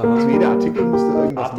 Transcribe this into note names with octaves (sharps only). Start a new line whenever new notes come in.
A#3
G3
A#3
G4
D#4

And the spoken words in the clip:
Zu jeder Artikel musste irgendwas Art.